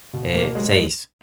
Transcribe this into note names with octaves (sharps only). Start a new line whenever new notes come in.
B2
A#3
F#3 G#3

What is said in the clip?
eh, 6.